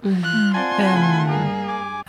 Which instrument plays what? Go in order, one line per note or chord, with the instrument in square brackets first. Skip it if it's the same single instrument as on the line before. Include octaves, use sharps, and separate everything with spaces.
[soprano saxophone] F4 [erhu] F#6
[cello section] C4 D5 [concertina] F4 F#5 A5 [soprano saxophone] G#5 [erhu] C6
[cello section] C#3 A3 E4
[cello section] G2 G3 [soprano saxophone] A#3 [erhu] G#4
[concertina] G#5 D6